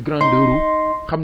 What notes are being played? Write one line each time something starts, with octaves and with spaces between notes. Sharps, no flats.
D#4 C6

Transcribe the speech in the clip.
grandeuru xam